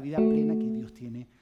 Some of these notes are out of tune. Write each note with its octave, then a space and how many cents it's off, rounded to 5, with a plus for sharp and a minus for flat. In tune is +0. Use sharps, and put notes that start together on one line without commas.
A3 +0 F#4 +0